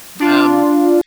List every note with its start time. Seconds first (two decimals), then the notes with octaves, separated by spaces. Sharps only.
0.20 D4 F4